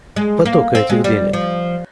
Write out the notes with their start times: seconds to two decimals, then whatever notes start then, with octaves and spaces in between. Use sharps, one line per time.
0.16 G#3
0.45 A#3
0.75 C4
0.89 G#3
1.04 G3
1.33 F3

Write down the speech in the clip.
потока этих денег.